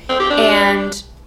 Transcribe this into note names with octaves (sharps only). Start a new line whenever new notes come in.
C4
G4
D4